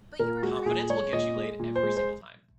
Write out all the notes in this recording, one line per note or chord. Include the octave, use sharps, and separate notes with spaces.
A#2 A#4
G#3 F#4
A#2 G#4
G#3 C#5
A#2 D#5
G#3
A#2
C5
G#3
C5